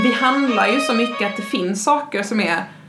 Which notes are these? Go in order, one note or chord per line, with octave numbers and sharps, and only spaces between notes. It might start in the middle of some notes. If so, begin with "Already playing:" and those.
Already playing: C#5
D#5
C#5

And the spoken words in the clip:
Vi handlar ju så mycket att det finns saker som är